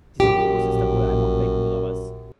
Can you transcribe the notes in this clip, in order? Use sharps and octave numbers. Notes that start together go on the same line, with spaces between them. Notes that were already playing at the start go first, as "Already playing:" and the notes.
A#1 F#2 G4